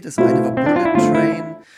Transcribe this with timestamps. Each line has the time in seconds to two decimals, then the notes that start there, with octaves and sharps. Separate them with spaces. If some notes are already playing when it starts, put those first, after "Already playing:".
0.18 B2 A3 C4 E4 F4
0.57 C4
0.66 D4
0.76 F4
0.85 E4
0.95 D3 A3 C4 F4
1.15 E4